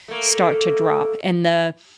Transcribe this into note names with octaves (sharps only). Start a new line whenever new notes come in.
A3 A#3